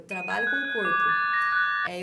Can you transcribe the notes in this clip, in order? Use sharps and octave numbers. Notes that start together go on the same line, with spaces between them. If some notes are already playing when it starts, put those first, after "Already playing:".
D#7
G#6
F#6
F#6
D6
A6
A#6
F#6